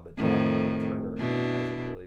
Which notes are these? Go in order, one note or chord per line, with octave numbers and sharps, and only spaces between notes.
F2 A2 D#3
B2 D4 E4